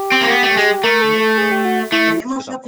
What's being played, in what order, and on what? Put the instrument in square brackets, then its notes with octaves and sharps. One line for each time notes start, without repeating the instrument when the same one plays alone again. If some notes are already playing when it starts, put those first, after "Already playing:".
Already playing: [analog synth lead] G4
[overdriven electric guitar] C4
A#3
B3
A3
G#3
[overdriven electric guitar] A3 [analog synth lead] A#4
[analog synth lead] A4
A4
G#4
G4
F#4
[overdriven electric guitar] A3 [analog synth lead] E4